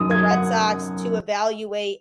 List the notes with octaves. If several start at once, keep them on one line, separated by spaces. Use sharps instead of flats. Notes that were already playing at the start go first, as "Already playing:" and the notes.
Already playing: F#2 D#3 F#3 D#6
G#6
F#5